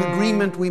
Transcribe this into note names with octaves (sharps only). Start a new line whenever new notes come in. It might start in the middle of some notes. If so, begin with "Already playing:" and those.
Already playing: F3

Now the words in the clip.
agreement we